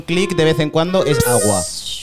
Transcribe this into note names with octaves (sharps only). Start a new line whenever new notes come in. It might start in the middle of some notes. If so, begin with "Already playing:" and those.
F#4
F4
F#4
G#4
A#4
B4
D#5